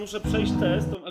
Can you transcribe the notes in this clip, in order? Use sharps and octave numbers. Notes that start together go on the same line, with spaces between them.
D2 G2 G3 B3 D#4
E2 D3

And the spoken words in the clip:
muszę przejść test, to